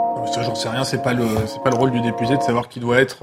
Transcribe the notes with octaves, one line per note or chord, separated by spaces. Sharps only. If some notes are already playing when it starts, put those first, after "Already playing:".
Already playing: A#2 F3 G#3 D#4
C#4
C#3 G#3
D#4
F4
A#4
A#4
G#2 F3 G#3 A#4
C#5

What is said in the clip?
Ça, j'en sais rien. C'est pas le, c'est pas le rôle du député de savoir qui doit être.